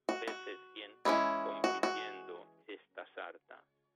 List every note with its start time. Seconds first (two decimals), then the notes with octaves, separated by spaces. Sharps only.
0.09 F#4
0.28 F#4
1.05 E3 G#3 C#4 E4
1.64 F#4
1.83 F#4